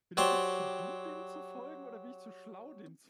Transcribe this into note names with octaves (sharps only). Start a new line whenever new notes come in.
F#3 G4 C5 D5 A5